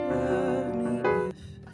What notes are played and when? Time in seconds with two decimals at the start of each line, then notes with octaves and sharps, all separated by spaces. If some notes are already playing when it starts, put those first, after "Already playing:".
Already playing: D4 F4
0.10 B2
0.30 F#3
0.48 B2
0.67 F#3
0.85 B2
1.04 F#3 G#4 B4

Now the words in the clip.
love me if